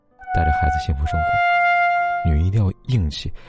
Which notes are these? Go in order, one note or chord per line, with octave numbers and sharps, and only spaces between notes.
F#5
F5